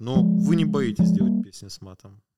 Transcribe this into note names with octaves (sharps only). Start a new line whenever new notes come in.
F3 G#3
F3 G#3
G3 A#3